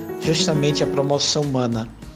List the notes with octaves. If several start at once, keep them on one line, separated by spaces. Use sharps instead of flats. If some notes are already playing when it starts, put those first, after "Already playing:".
Already playing: E3 A3
F#4
F#2
F#3
F#3
C#4
F#4